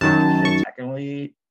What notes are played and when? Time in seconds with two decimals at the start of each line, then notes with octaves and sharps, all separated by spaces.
0.01 F#2 D#3 F#3 A5
0.45 C#6